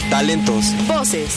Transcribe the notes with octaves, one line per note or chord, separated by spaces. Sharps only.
G#3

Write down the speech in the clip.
Talentos. Voces.